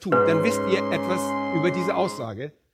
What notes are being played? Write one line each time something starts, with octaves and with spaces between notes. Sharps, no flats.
G#2 C#4 B4 C6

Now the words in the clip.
tut, dann wisst ihr etwas über diese Aussage,